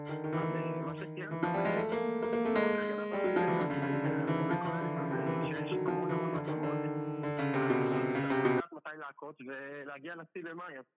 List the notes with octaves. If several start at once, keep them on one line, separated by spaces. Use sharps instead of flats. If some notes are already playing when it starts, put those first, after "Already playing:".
Already playing: D3
D#3
D#3
E3
D#3
E3
F3
G3
G#3
A3
A#3
A#3
A#3
A3
G#3
G3
F#3
F3
E3
D3
C#3
C#3
D3
D#3
E3
F3
E3
D3
C#3
C3
E3
D#3
D3
F#3
F3
E3
D3
D#3
D3
D3
C#3
C3
B2
C3
C#3
C3
B2